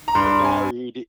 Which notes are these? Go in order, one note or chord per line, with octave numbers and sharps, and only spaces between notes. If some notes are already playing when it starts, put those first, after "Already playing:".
A#5
G2 C6
G#5